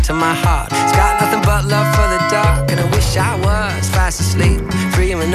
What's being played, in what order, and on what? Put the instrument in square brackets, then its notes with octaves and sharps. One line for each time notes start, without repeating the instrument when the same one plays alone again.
[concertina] F5 F6
G#4 F5 G#5 A5 E6
E5 C6 F#6
[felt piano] D#2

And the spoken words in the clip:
to my heart. It's got nothing but love for the dark, and I wish I was fast asleep, dreaming